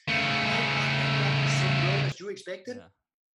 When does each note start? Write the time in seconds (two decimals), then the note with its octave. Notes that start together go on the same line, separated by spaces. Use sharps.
0.08 C#3 A3